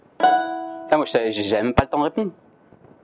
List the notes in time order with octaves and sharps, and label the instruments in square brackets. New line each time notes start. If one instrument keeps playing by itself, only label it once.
[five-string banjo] E4 F#5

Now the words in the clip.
ah, moi, j'avais même pas le temps de répondre.